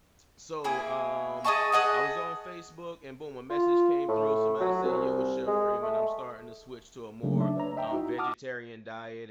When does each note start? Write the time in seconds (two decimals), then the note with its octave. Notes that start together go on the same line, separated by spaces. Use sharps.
0.64 A#3 E4 G#4
1.45 G#4 D#5 A5 C#6
1.72 G#4 D#5 F#5 A5
3.50 F4
4.08 A2
4.60 F#3
4.83 C2
5.47 G#3
5.82 A3
7.23 C#3 F#3 A3 A#3 D4
7.40 D4 D#4 E5
7.56 B4 C#5 A#5
7.77 D#5 E5 G5 A#5
7.92 D#4 E4 F#4
8.18 F#5 A5 D6 D#6 F6